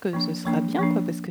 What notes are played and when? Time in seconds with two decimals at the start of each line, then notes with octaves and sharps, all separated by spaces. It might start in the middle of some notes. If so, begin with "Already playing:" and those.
0.13 F3 A#3 D4
0.45 F3 A#3 D4
0.78 F3 A#3 D4